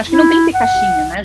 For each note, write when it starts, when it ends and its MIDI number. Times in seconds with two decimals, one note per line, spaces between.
0.09 0.47 64
0.54 1.08 78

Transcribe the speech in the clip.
Acho que não tem que ter caixinha, né?